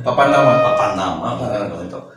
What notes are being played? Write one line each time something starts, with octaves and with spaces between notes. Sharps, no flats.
D#5